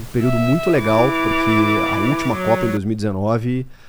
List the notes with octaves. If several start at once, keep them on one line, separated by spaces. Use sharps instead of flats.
E5
E3 D6
F#3